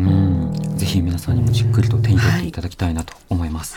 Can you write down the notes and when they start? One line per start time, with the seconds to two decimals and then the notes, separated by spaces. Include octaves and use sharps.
0.06 D#3 G3
1.28 A2 C3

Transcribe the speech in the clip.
うん。ぜひ皆さんにもじっくりと手に取っていただきたいなと思います。